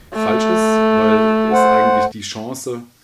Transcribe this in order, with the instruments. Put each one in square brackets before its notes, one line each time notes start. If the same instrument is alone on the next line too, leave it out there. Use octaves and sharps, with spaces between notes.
[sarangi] A3
[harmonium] C5 F#5